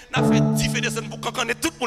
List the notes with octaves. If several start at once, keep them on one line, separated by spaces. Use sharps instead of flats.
D3 A3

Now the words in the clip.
N'a fait 10 fédérations pour qu'on tout le